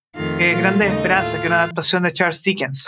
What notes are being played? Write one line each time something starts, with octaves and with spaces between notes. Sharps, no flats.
F2 D#3 A3 F4 F5
A#2 F#3 A3 F4 F5
D#2 C#3 A3 D#4 D#5
A2 A3 F4 F5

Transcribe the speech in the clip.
que es Grandes Esperanzas, que es una adaptación de Charles Dickens.